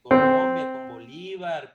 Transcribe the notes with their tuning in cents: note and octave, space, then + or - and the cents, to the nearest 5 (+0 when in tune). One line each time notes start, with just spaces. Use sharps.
C4 -5